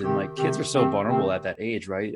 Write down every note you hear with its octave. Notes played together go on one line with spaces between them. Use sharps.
C3 D#3 C4 G4
C3 D#3 C4 G4
C3 D#3 C4 G4
C3 D#3 C4 G4